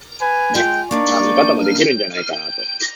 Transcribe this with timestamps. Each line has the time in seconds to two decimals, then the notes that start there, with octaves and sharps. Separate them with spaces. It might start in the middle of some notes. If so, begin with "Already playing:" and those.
0.20 B4 G#5
0.55 G#3 F4 G5 G#5
0.91 A#3 D4 D#4 D5 C#6